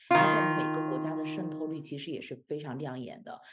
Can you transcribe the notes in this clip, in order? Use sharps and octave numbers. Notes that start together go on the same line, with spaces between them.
D#3 F4